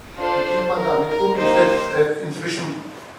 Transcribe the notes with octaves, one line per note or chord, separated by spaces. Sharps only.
D4 F4 A4 C5
A#4
A#4
A#3 D#4 G4 C5